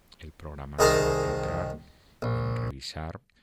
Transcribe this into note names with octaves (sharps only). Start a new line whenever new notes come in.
C2 D#3 G#4 C5 A5 A#5
A#1